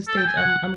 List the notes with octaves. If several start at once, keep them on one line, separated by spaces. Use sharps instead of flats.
A4
G5
G#5
F#5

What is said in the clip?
State. I'm I'm